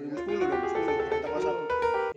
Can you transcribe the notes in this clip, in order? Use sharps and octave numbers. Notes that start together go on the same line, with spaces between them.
F4
F4
F#4
G4
G#4
A4
A4
A4
A4
A#4
A#4
B4
A#4
G4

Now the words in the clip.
2011 2010, 2010 kita kelas 1.